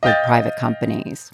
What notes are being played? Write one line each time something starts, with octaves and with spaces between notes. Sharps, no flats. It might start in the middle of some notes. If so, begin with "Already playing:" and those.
D#5 F5 G5 G6 A6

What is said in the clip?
with private companies.